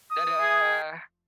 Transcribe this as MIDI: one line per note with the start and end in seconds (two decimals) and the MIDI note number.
0.11 0.63 87
0.41 0.79 68